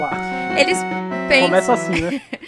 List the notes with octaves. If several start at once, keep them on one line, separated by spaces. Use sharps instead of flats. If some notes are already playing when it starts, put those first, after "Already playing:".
Already playing: F#5
F#3
C4
F#4
F#3
F#3
C4 E5
F#4
F#3
E3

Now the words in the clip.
lá. Eles pensam. Começa assim, né?